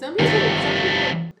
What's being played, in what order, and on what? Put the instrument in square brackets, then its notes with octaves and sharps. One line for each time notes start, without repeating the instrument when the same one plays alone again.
[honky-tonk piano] G1 C3 D#3 [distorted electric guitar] F2 A3